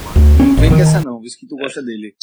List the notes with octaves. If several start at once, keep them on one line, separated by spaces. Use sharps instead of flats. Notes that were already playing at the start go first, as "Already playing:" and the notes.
D2
C#4
A1
D#3